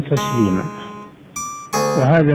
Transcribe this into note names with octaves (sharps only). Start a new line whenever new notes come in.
G#3
D6
D2 G#4 G#5 C#6